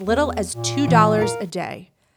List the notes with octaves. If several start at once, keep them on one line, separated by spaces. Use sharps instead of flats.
E2
A#2
E3
A#4 F5